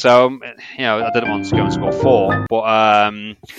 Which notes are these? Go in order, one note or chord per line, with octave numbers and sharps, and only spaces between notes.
F5
G2 G6 D7
D#1 B1 F4 A5 G7
G4 D5
A#1 A#4
G#1 D#6 A6